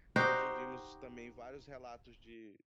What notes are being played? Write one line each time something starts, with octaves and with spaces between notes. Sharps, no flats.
D#4 F#4 G4 C5